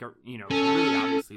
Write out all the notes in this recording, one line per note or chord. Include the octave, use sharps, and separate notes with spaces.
C#4 A4